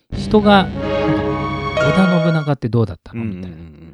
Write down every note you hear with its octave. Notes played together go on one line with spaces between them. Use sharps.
G1 C#2 G3
G2 F#5
C#4 D#4 G#4 C#5
C#3 C#6
E3 D#5 F6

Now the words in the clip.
人がなんか織田信長ってどうだったうんうんのみたいな、